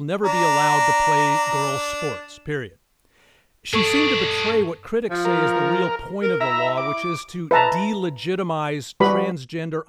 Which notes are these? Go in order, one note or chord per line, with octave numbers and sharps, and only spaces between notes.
D4 A#5
G2 D4 G#4 A4 C#6
F3
A#4
A#4
E4 E5 A#5
D6
B4 E5 A5 A#5
G3 F#4 G4 B4 B5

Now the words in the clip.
never be allowed to play girls' sports, period. She seemed to betray what critics say is the real point of the law, which is to delegitimize transgender